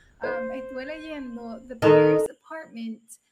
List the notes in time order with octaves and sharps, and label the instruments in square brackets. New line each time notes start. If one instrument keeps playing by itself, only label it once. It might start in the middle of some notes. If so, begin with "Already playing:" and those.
[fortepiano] C5
[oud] D#3 [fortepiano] A4 A#5 F#6